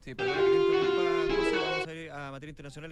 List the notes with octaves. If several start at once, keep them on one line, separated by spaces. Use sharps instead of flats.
G4
F#4
F4 G4
F#4
F4
E4 G#4
A#4
F#4
C5